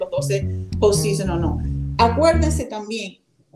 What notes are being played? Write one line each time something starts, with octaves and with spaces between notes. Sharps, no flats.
C#3
F#2
F1
D#3
C#2
D#1
C#2
F2
D#2